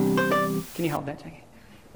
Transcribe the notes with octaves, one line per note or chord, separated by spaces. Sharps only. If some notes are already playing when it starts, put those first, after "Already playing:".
Already playing: E2 C3 G3 D4
C5
D5